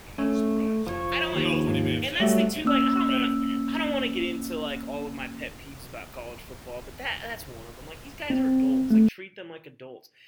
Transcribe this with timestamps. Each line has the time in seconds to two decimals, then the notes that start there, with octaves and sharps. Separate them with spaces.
0.18 A3 C#4
0.87 F1 F3 C#5
1.35 D#2
1.68 G#2
2.20 F#3 G3 A3
2.64 A#3 C#4 E6
8.30 C4
8.91 A3